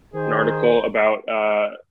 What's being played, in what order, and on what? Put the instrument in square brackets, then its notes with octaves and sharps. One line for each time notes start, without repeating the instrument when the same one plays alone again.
[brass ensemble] D#3 [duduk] G#4 [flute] C5